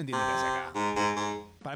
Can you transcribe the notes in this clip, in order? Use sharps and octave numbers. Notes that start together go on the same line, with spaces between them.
C3
G#2
G#2
G#2